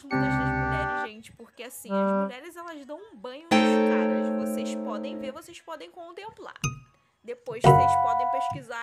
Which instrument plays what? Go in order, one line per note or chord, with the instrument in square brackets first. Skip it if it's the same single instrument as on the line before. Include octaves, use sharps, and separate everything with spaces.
[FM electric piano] C#2 C3 C#7 [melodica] D4 G4
[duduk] G3
[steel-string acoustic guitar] A3 D#4 A4 C5 C#5 G5
[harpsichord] D#6
[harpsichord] C#2 F#2 [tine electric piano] F5 F#5 B5